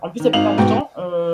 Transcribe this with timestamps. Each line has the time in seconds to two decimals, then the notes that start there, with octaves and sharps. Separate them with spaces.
0.20 D#3
0.33 G#1 D#4 F5 F7 F#7
0.58 G#2 B2 G5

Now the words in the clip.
En plus, la plupart du temps,